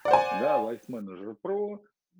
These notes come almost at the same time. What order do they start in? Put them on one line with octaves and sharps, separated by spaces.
D5 F#5 C5 G#5